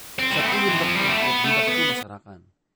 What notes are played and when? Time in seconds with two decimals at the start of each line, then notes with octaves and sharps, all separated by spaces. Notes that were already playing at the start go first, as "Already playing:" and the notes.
0.19 C4
0.31 G3
0.38 A3
0.46 B3
0.53 C4
0.68 E3
0.81 F3
0.95 G3
1.09 A3
1.21 B3
1.44 A3
1.67 B3